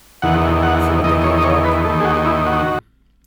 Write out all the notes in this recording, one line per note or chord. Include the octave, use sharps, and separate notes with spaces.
E2 D#3 F#5
F#5
E2 D#3 D#5
C#5
D#5
C#5
B4
D#2 D#3 A4
G#4
F#4
E4
F#4